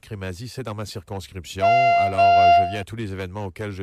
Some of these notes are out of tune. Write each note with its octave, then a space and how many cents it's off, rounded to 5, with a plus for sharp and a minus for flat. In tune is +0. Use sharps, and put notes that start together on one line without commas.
F5 -20
F5 -10